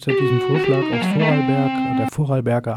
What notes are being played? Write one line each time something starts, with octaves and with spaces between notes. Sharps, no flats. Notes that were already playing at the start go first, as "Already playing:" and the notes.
G4
F#4
F#4
G4
F#4
D#4
A#3
F#3
G3
A3
C4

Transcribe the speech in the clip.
es ja diesen Vorschlag aus Vorarlberg, äh, der Vorarlberger